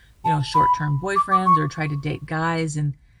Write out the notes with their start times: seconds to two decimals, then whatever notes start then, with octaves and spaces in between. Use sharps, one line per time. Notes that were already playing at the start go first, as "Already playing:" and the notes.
0.25 A5
0.54 B5
1.16 D6
1.32 D6
1.46 C#6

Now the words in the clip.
you know short-term boyfriends or tried to date guys and